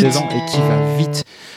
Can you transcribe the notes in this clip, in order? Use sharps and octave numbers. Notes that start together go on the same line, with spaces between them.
E3
B5
D3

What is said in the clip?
saison et qui va vite,